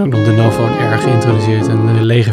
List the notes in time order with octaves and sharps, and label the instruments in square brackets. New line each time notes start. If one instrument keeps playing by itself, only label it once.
[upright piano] D#3 [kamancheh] C#5
[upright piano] G3 C4 F4 [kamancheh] G#4
[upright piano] D#3
G3 C4 F4
[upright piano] A#2 [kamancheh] A4
[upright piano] F3 A3 C#4 [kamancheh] G#4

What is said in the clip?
ook nog de Nophone R geïntroduceerd. Een eh, lege